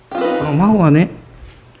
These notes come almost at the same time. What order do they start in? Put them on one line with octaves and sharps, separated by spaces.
G4 F4 C4 B4 D#4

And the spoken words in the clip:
この孫はね